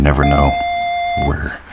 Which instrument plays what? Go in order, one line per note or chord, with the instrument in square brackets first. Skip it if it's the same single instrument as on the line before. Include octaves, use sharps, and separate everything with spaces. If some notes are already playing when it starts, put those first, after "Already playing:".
[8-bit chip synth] F5